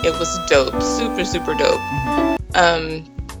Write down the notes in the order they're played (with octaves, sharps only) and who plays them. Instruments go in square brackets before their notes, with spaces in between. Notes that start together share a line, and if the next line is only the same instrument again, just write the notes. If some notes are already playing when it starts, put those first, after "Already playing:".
Already playing: [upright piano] B3 [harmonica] E5
[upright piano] B3 D4 [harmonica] G5
[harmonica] G5
A5
[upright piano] D4
C#4 E4